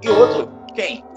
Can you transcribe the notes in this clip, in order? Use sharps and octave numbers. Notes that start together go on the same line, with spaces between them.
D3 D#3 C#4